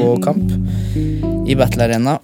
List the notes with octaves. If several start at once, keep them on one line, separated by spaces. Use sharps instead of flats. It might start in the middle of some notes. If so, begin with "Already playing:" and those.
Already playing: C#4
F#3
G#1
G#1
D#3
F#3 E4
A2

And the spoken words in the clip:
gå kamp i Battle Arena.